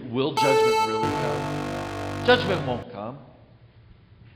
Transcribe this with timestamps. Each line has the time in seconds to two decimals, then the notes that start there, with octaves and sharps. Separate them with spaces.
0.37 A4
1.03 G1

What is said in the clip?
Will judgment really come? Nah. Judgment won't come.